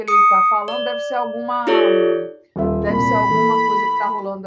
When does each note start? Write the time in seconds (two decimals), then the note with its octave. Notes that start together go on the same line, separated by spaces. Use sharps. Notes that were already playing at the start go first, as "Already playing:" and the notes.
0.08 D#6 C#7
0.68 D5
1.67 D#4 F4 G4 A4 C#5 D5
2.56 D#1 F4 E5
2.88 C2 A#2 B5
3.29 E3 A3 A#3